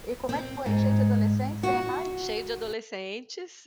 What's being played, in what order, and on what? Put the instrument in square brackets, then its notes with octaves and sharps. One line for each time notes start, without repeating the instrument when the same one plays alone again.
[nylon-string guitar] C4
G#2
F#4